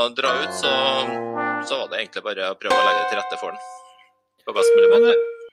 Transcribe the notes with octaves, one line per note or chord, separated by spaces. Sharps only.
F#2 F4 C5 E5 C#6 F#6
A#2 C4 B4 E5 G#5 F#6
C4 D4
C5 F#5
A#4